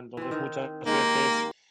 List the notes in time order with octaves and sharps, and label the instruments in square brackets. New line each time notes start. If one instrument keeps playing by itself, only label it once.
[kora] E3 C4
D#3
[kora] D#3 G#3 G4 [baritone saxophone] A#3